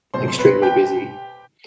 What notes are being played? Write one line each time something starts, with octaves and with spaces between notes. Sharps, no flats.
B2 F#3 A3 C4 C5 C6
C6
B4 B5
G4 G5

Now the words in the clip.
extremely busy